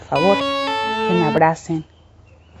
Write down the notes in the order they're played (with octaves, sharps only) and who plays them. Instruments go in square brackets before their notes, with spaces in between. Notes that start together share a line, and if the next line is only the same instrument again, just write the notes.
[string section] C#4 [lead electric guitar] B4
[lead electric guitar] C#5
A4
[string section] A3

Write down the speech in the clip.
favor que me abracen,